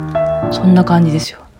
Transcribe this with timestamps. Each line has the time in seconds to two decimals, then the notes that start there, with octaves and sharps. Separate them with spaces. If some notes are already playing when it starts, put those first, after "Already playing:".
Already playing: D#2 D#3
0.15 E5
0.42 A#1 A#2 F3